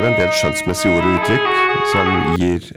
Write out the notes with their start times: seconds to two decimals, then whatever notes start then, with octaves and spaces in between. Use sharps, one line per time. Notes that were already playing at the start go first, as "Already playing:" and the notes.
Already playing: D#4
0.76 D#4
0.99 E4
1.17 A4
1.23 G#4
1.46 F#4
1.69 G#4
1.93 A4
1.99 G#4
2.07 F#4
2.14 G#4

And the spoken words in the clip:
jo en del skjønnsmessige ord og uttrykk som gir